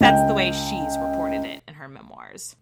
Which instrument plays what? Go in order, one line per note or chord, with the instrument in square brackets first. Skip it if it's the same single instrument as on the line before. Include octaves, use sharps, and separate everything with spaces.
[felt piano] C#2 G5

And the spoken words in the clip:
that's the way she's reported it in her memoirs.